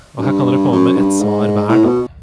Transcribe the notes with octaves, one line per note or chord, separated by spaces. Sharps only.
F#2
G2
F#2
G2
G#2
A2
B2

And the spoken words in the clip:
Og her kan dere komme med ett svar hver, da.